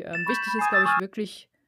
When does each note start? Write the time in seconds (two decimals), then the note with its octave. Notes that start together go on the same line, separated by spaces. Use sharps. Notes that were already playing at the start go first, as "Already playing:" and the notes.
0.13 A6 E7
0.27 B5 C#6 G6
0.59 G#5 D#6 C7
0.73 E6 A6
0.86 G#5 C#6 F6